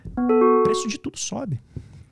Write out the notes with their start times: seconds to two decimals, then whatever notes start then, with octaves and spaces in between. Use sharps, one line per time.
0.17 B3
0.29 A4
0.41 F#4